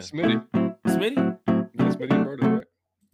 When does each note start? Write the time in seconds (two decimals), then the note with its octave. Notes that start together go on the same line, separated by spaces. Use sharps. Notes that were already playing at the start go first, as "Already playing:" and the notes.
0.24 B2 A3 E4
0.54 A2 F#3 C4 E4
0.85 A2 F#3 C4 E4
1.17 A2 F#3 C4 E4
1.48 A2 F#3 C4 E4
1.79 C3 F#3 A3 D4
2.11 C3 F#3 A3 D4
2.42 C3 F#3 A3